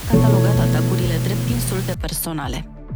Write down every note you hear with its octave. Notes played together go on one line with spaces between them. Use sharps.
B2 E3 F3 A3 A4 C#5